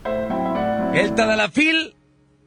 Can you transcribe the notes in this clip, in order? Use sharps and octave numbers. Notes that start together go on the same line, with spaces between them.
A2 C5 E5
F#3 C4 E4 E5 G5
E5
A2 D5 F#5
F#3 C4 E4
A2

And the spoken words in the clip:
El Tadalafil,